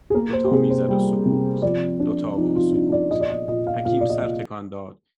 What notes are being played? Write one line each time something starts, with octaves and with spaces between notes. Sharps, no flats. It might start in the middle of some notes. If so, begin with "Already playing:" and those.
G#4
A#3 A#4
C5
G4
C3 G#4
C5
G3
C3
F3 D5
D4
F3 D#4
F4
D#4
D4 F4
D5
A#2 D#5
D5
D#5
A#2 D#5
F5
A#2 F5
D5
D#5
A#2